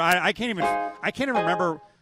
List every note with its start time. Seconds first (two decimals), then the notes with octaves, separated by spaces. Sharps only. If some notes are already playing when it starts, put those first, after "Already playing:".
0.60 D#4 G#4 C5 F5
1.35 G#4 C5 D#5 G#5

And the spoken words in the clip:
I, I can't even. I can't even remember